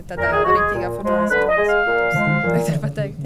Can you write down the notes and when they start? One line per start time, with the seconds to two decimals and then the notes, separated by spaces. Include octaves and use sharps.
0.17 A#2 A#4
0.31 G#4
0.44 G#3 F#4
0.56 G#4
0.75 A#2
1.02 F3 G#3
1.30 D3 B4
1.49 D#5
1.58 G#3
1.69 F5
1.87 A#2
2.16 F3 G#3
2.44 A#2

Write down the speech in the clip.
tādā rītīgā formā es vēl neesmu. Tos noteikti var pateikt.